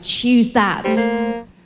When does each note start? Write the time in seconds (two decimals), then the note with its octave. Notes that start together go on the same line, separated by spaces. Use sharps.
0.84 G3 A3 C5
0.97 A#3